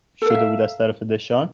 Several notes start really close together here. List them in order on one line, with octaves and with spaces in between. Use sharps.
A4 A#4 F5 E5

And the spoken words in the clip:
شده بود از طرف دشان.